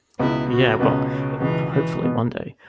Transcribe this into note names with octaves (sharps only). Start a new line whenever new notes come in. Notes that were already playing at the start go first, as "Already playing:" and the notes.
C#2 B2 B3 E4
F#4
C#2 B2 B3 C#4
C#3
C#2 B2 E3 B3
E3
B2 B3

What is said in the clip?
Yeah, well, hopefully one day.